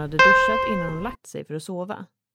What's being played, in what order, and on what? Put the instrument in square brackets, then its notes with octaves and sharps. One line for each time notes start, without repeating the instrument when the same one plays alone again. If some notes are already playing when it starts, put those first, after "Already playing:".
[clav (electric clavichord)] C5